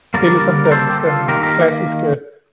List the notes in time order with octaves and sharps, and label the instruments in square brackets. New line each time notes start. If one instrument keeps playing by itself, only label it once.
[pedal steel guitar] D3 G3 A#3 A#4 D5
A#4
A4 C5
G4
F4 A4
D#3 A#3 G4 A#4
G4 A#4